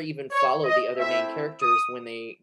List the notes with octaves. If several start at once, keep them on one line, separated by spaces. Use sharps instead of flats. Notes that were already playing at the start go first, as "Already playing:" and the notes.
C#5
D#5
A3 C4 E4 E5
D#6